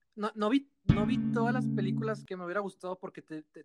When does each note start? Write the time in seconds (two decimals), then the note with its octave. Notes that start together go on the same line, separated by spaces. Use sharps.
0.89 C#3 A3 A#3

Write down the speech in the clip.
No, no, vi, no vi todas las películas que me hubiera gustado porque te, te,